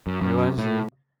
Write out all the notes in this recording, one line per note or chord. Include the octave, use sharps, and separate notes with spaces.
F#2
F#2
A2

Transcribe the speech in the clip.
没关系。